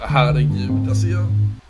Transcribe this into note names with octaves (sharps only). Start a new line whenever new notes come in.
D3
D3
G2
G#2 C4
G#2
G#2
G#2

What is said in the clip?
så herregud alltså jag